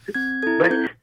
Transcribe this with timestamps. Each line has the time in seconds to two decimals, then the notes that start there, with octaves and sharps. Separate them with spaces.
0.15 C4 G#6
0.42 E4 A4 G#6
0.70 C4 G6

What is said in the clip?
Ben,